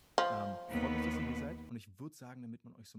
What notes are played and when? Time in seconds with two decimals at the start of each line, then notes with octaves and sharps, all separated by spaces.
0.18 F3
0.70 D#2 B3 B4